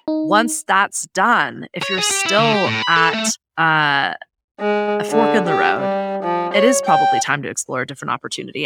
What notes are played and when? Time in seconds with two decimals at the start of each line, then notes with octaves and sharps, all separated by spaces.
0.08 D#4
1.83 C#5
1.98 G#4
2.11 G4
2.26 E4
2.38 D3
2.53 G4
2.66 A2
2.82 B5
2.96 A4
3.14 A3
4.60 G#3
5.09 D3
5.48 G4
5.79 G3
6.22 F3
6.53 C#5
6.85 G5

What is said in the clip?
Once that's done, if you're still at uh, a fork in the road, it is probably time to explore a different opportunity.